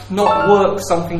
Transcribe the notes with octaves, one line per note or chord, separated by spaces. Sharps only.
D5 A5 C#6 E6 F6